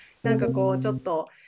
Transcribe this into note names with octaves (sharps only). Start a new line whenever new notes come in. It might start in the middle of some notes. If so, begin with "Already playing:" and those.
C3 A3
A#3
C3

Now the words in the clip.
なんかこう、ちょっと、